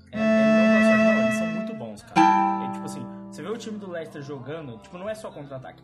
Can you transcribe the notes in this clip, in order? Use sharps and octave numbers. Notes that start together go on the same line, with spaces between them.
A3 E5
G3 E4 G5 A5